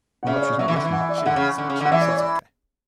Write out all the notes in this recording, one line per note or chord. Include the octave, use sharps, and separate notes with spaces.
F#5
C#3 E5
D5
C#5
D5
F#3 E5
E3
D3 E5
E3
F#5
E5
D5
E5
D3 F#5
C#3
D3
C#3
D3 F#5
E3 E5
D5
C#5
D5